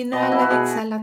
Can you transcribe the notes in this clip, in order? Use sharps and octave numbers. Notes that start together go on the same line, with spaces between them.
B2 D#5
F#4
B2 E4
F#4
B2 G#4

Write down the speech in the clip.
inhala y exhala